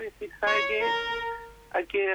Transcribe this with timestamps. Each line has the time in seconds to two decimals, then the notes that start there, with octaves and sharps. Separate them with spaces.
0.47 C#5
0.82 A#4